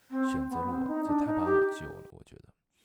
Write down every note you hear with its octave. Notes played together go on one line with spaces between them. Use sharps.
C4
C4
B3
C4
D#4
D4
D#4
G4